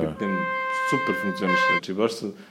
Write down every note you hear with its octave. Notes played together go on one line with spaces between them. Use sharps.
C5
C5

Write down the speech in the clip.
kliknem, super funkcioniše, znači baš sam,